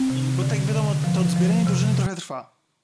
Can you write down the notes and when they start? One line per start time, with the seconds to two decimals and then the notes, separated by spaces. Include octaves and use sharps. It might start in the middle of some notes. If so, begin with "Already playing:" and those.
Already playing: C4
0.10 C3
0.41 D3
0.73 D3
1.04 F3
1.36 F3
1.67 C3